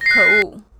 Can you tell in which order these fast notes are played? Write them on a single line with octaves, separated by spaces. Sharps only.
A#6 C7 F#6